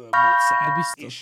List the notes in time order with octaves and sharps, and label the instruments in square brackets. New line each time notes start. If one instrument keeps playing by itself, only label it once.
[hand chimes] F5 B5 C#6 F6 G6 A#6